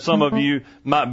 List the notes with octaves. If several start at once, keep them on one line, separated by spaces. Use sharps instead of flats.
G#3
A3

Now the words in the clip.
some of you might